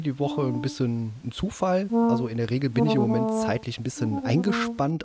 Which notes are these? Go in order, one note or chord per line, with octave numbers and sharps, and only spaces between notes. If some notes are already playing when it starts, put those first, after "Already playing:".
D4
A#3
A#3
A3
G#3
A3
D4
C#4
C4
B3
A#3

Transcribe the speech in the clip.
die Woche ein bisschen ein Zufall. Also in der Regel bin ich im Moment zeitlich ein bisschen eingespannt